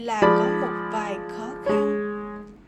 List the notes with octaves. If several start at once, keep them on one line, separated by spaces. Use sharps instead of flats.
F3 G#3 D5 B5
G#3 C#5